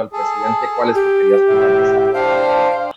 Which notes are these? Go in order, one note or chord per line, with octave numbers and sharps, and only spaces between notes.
G#4 A4
G4
A2 E5
D4 C5 F5 G5